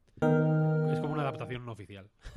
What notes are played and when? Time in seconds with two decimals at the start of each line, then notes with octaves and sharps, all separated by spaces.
0.22 D#3 B3 A#4 D#5 G5 F6